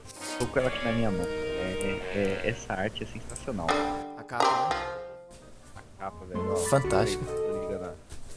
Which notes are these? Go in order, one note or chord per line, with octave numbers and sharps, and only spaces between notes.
F3 B3 C#4 D#4
E2 G#3 C#4 C#5 D5
D#4 A#4
F#2
D3 G3
C4 G4 A#5
F3
F#2 F#3 G#3 A3 A4 C6
B5 D6 A6 B6
B1 D3 F#4 C#7
A4 D#5 D#6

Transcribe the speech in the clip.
Tô com ela aqui na minha mão, velho. É, é- essa arte é sensacional. A capa, né? A capa, velho, ó. Fantástico. peraí, tô ligando a.